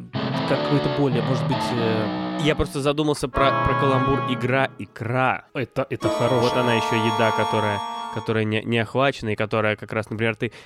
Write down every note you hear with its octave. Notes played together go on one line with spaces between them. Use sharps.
C3 G#3 A3
E3 A3 C4 E4
D4 F#4 A4 D5
D#3 G3
A3 D#4 E5 A5
F#3 D#4
G#2 B2 D#3 C#4 E4
A3 A#3 D#4 E4 D#5 C#6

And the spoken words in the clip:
как какой-то более, может быть... Э... Я просто задумался про, про каламбур игра-икра. Это, это хорошая. Вот она еще еда, которая, которая не, не охвачена, и которая как раз, например, ты,